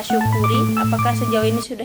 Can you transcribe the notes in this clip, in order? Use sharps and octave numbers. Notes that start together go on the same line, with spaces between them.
A3 F#5
A5
A2
B5
A2 D6
A3 D6
A3
E6
A2
A2 D6
A3
A3
A2